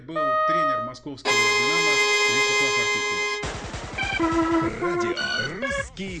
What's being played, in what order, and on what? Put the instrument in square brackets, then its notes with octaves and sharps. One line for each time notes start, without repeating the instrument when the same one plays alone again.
[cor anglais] D#5
[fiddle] G#4 C6
[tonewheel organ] G5
E4
F4
F#6
C#5